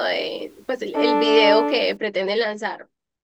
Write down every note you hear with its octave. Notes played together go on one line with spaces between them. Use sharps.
D4 A4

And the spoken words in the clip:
de, pues el, el video que pretenden lanzar